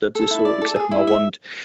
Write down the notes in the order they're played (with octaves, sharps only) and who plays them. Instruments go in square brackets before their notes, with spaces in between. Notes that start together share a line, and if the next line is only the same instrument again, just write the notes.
[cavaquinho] A4
E4
D5
A4
G#4
E4
E5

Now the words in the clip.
Dat is zo, ik zeg maar rond